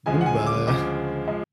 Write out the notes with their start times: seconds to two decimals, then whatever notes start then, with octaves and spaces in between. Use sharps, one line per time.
0.06 D2 C#3 F3 G#3 G#5
0.21 F#5
0.26 G#5
0.46 D6
0.67 D2 C#3 F3 G#3 D6
1.28 F3 G#3